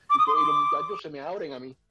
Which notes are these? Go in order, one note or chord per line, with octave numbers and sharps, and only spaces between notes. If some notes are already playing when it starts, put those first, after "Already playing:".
D6
D#6
C6
D6